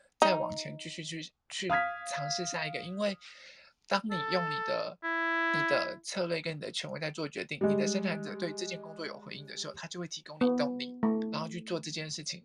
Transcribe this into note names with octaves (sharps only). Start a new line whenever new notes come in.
D#4
F5 D#6 F6 G#6 B6
A4
E4
G3 G#3
B3
A3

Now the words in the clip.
再往前继续去去尝试下一个，因为当你用你的。你的策略跟你的权威在做决定，你的生产者对这件工作有回应的时候，他就会提供你动力，然后去做这件事情。